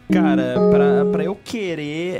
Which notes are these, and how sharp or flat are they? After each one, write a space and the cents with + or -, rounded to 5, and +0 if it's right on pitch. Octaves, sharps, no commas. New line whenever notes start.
F#3 +30 D#4 +0
F#3 +0 G#4 +0 D#5 +0